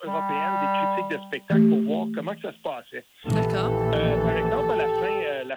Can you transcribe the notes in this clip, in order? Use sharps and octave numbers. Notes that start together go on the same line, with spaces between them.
G3
E3 A3 G4
A#1 E3 G4 A4